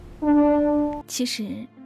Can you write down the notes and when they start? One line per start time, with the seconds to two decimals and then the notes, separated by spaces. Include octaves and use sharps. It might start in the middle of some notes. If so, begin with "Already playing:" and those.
0.23 D4